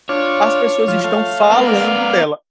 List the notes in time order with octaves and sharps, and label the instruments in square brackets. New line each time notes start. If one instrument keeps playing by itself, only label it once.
[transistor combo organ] D4 F4 [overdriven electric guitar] C#5
[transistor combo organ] F3 F4
A3 F5
[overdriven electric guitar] B3 A#4
[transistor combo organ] D5 F5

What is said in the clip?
As pessoas estão falando dela.